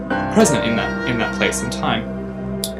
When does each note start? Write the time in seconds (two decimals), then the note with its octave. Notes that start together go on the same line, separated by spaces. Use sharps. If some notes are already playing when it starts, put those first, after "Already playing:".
0.10 G2 C4 G#5 F#6
0.40 D#4 F4 A#4 D5